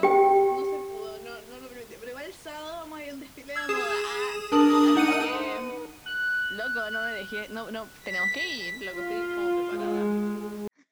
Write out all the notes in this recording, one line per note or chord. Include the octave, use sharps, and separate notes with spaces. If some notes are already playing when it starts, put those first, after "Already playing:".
G4 G5
E6 G#6
G#4 D#6 E7
D4 A#4 A5 D#6 F#7
D#4 F#5 C#7 D#7
F#6
B6
F4
G#3